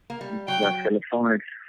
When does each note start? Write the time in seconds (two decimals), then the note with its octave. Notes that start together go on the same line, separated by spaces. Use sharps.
0.10 A#3
0.21 G3
0.48 F#3 G5
0.63 F#3